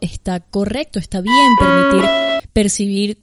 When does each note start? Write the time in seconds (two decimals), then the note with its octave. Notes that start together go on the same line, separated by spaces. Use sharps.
1.28 B5
1.60 C#4
2.00 E5